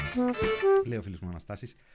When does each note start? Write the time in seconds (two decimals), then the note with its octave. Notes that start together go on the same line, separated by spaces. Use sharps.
0.15 B3
0.38 A4
0.62 G4